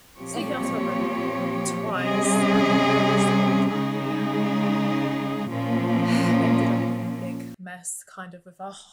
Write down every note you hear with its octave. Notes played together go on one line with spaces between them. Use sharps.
A#2 F3 C4 G4 C#5
C3 G3 C#4 G#4 D#5
C#3 G#3 D#4 G#4
A#2 F3 A#3 C#4